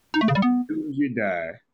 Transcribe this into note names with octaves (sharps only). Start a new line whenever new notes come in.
D#4
A3
C#3
G3
B3